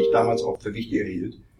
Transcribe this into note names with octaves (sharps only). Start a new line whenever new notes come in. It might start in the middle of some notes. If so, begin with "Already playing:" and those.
Already playing: G4 A#4